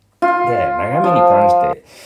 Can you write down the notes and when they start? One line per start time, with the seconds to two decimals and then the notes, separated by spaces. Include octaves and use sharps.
0.22 F4
1.04 F3